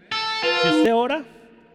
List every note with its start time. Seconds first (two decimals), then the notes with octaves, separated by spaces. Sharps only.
0.12 A4
0.43 F4 B4
0.68 D#4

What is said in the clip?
Si usted ora